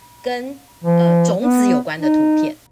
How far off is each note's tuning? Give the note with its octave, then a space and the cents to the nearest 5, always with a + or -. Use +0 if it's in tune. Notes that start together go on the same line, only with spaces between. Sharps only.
F3 -40
B3 +10
D#4 -15